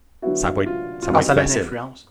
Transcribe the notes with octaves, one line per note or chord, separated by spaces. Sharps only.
D3 F#3 B3 E4 F#4
F4
F4
E3 G3 C4 D#4 F#4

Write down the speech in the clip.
ça va être, ça va Ah, être ça a une facile. influence.